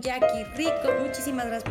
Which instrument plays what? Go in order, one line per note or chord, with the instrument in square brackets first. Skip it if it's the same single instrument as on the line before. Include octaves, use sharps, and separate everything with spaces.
[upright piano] D#5 F5
D5 E5
C5 D5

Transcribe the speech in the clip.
Jackie Rico. Muchísimas gracias